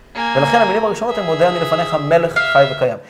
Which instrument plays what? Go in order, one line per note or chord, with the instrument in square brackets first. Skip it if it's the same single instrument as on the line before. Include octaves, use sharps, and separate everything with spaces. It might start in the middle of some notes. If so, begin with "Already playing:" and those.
[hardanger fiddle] A#3 G#5
G#4 E5
[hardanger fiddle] E5 [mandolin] F5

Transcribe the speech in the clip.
ולכן המילים הראשונות הן מודה אני לפניך מלך חי וקיים.